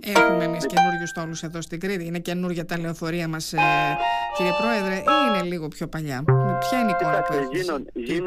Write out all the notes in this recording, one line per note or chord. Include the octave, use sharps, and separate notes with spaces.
A#3 E4 A#4 D#5
G5
F4 C5 G#5 D#7
F5 A#5
D5 A5
C#5 D5 G#5 E6
C3 C5 F5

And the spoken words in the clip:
Έχουμε εμείς καινούριους στόλους εδώ στην Κρήτη. Είναι καινούργια τα λεωφορεία μας, ε, κύριε Πρόεδρε, ή είναι λίγο πιο παλιά; Ποια είναι η εικόνα Κοιτάξτε, που έχουμε; Γίνον,